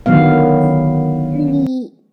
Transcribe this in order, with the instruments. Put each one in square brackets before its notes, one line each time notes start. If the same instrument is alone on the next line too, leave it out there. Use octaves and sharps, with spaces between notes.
[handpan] D3 D#3 F#3 B3 F5